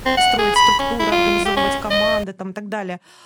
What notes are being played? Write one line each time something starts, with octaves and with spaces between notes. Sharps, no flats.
C4
F#5
G#4
B5
C#4
E4
F4
G4
C#4
D#5